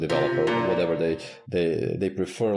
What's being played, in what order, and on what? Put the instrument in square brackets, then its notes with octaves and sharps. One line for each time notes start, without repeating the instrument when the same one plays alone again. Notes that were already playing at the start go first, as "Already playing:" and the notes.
[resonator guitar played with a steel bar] C3 [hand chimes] F4
[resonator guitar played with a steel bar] A#2 [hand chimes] A#4 D5 A5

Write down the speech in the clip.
developer whatever they they they prefer.